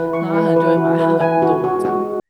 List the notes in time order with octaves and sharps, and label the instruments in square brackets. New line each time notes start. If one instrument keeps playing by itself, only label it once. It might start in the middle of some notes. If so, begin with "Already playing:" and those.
Already playing: [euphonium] E3 [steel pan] B4
[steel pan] C#6
B4
B4
F#4
B4
[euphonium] E3 [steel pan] G#5
[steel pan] F#4
F#4
[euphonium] G#3
[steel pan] F#4